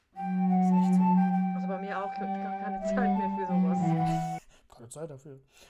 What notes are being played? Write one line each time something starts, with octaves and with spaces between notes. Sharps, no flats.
F#3 G5
F#5
A5
G5
A5
G5
G5
G3
G3 E5
F#5
A5
A5
F#3 G5
E3 F#5
G5
F#5